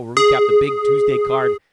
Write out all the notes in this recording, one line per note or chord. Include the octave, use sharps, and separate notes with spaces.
G#4